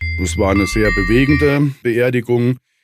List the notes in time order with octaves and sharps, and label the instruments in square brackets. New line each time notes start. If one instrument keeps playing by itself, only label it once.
[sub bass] E2 [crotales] C7
[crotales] D6 C7
[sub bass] F1
[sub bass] F1 [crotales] A#6 C7
[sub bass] E2 [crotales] A#6 C7 D7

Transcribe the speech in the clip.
Es war eine sehr bewegende Beerdigung